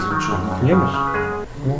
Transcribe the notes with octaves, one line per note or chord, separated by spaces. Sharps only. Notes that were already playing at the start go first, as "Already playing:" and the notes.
Already playing: F#3 F#4
D#3
F#2
F#2
C#3
C#3
B4
F#2 G#3 G#4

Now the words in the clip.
звучал. Не немец? Ну,